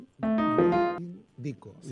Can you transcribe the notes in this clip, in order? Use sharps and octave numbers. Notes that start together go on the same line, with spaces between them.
A3
D#4
F3
F4